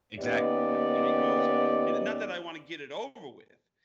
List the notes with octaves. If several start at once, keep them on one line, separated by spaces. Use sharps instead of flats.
D#2 B3 C#4 G4 D5 D#5